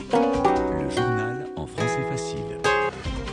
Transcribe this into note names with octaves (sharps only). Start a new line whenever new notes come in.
A#3 B3 C#4
F#3 D#4 G4
F#4 G5
E3 G#4
G#4 C5 C#5